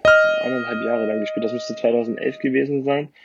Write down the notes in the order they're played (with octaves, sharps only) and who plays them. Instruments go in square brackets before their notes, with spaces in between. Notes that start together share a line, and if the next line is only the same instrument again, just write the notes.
[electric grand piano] D#5 F6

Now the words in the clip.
eineinhalb Jahre lang gespielt. Das müsste 2011 gewesen sein.